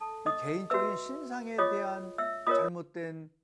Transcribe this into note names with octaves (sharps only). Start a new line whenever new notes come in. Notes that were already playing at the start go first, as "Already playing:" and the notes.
Already playing: A4 A5
D#5 D#6
F#4 B4 E5 E6
F4 G#4 C#5 D#5 D#6
E5 E6
F4 A#4 C#5 D#5 D#6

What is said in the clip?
이 개인적인 신상에 대한 잘못된